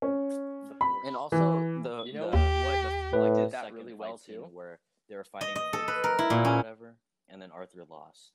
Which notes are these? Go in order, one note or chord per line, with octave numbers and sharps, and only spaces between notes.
C#4
B5
E3
D#2 G4
A2 B4
D#5
D#5
A4
B4
A#4
E4
A#2
C#4